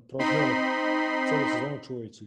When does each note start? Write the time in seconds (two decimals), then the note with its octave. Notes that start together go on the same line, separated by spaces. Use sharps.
0.19 C4 D#4 B5 C6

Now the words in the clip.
proveo celu sezonu čuvajući